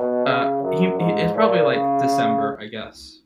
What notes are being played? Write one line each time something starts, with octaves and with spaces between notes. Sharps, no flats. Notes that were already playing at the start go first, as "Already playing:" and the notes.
Already playing: B2
C#3
F#2
G#2
A#2
C#3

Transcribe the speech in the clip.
Uh, he, he it's probably like December, I guess.